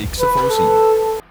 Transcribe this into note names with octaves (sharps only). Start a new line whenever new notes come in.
B4
A4